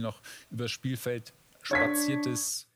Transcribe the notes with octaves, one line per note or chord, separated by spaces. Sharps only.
D4 C#5 G#6 B6